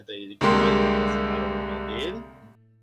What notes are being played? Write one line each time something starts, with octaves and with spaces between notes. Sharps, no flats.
C2 D3 G#3 A#3 G4 C6